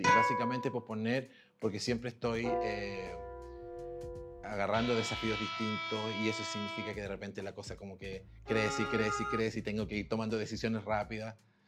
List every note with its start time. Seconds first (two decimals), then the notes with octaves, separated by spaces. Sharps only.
0.04 B4 C#5
2.44 F4 G4 B4
4.74 E4 F5
8.48 C#4 G#4 F6
9.06 D#6